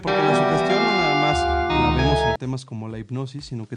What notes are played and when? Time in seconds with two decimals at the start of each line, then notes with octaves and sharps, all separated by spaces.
0.07 G3 F#4 A#4 D5 G#5
0.28 E3 B3 D5 E5
0.70 F4 G4 F5 F#5 G#5 D6
1.33 D2
1.70 C#2 D#3 D#4
1.99 A4 E5 G#5 A#5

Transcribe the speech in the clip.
Porque la sugestión no nada más la vemos en temas como la hipnosis, sino que